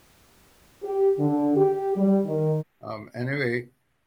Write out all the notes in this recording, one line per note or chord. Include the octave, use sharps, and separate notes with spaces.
G4
D3
G4
G3
D#3